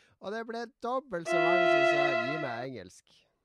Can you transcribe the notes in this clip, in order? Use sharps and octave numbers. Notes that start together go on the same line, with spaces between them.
F4 E5